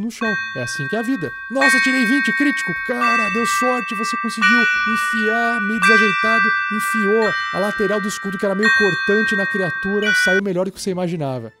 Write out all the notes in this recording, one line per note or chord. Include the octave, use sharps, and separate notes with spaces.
C#6 G6 A#6
C#6 G6 A#6 C#7
D6 G6 B6 E7
D6 F#6 A#6 D7 F#7
D6 G6 B6 D7
E6 G6 A#6
C#6 G6 A#6
F#6 B6 D7 F#7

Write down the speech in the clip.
no chão. É assim que é a vida. Nossa, tirei 20, crítico. Cara, deu sorte, você conseguiu enfiar meio desajeitado, enfiou a lateral do escudo, que era meio cortante na criatura, saiu melhor do que você imaginava.